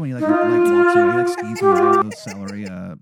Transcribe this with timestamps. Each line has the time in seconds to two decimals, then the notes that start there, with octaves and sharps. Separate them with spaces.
0.19 D#4
0.29 F4
1.60 G4
1.72 F4
1.83 G4